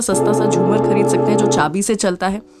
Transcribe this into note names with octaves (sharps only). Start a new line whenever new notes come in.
C3 A3 D4 F4 G#4 A4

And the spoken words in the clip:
सस्ता सा झूमर खरीद सकते हैं जो चाबी से चलता है।